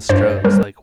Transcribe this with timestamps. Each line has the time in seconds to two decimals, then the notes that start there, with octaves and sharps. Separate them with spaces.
0.09 G2 C5
0.44 G3 A#4